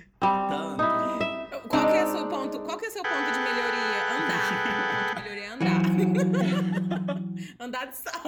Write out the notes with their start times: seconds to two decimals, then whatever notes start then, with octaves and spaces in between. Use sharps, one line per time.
0.22 G3 C4
0.79 D#4 E4
1.21 E5
1.73 G#3 C4 D4 D#4
3.04 G#4 A4 B4 F#5 G5
5.60 E3 F#3 F#4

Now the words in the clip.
Tanto. Qual que é seu ponto? Qual que é seu ponto de melhoria? Andar. Meu ponto de melhoria é andar. andar de salto.